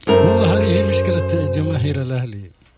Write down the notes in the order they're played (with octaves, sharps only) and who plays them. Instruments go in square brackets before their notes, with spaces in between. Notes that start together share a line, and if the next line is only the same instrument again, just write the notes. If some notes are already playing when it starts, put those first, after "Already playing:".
[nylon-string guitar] F#2 A3 A#4 [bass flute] C5